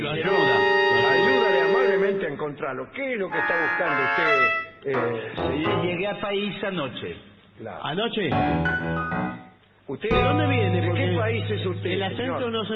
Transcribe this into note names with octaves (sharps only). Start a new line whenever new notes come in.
G3 G#4 A#5
D4 D#4 F4 G#5
C4 A4 C5 C#5 F5
E5
A#3 B3 C#4 E4
F2 E3
A1 B2 G#3 G4 C5
D2
E2
F#6
E2
D#6
B1
G#2 E3 B3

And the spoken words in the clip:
lo dice, no, ayuda, lo ayuda. Ayúdale amablemente a encontrarlo. ¿Qué es lo que está buscando usted? Eh, señor? Llegué a país anoche. Claro. Anoche, ¿Usted, ¿de dónde viene? ¿De Porque qué país es usted? El acento señor? no se